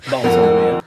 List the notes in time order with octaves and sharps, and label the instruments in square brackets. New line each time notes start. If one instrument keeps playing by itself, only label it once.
[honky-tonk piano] F2 F#5 [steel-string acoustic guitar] A#4